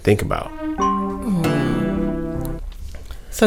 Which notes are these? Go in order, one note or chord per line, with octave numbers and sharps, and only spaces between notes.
D#4
G3 C#4 G4 C6
E3 A#3 D4 F4
C3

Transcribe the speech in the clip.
think about So